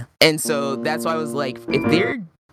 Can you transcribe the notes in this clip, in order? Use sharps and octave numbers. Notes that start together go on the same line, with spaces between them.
A#2
F#1 E3 D7
A#2 F#3 A#3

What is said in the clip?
And so that's why I was like, if they're